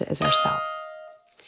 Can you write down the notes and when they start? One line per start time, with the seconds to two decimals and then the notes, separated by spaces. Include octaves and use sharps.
0.22 D#5 F5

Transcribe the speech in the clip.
as ourselves.